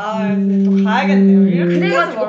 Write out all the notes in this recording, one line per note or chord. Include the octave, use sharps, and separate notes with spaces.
G3
G3
F3